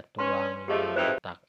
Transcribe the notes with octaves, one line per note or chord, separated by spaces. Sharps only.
C#4 B4 C6
F3 A3 G4 G#4 D#5
F2 D#4 E4 B4 C5